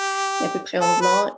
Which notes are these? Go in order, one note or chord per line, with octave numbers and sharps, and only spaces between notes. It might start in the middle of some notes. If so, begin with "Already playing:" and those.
Already playing: G4
A4
B4